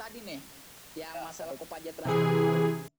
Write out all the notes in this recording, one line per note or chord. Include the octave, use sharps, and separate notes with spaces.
C3 E3 G#4